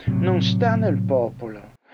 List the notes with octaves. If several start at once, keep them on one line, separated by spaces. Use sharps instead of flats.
A2 C3 F#3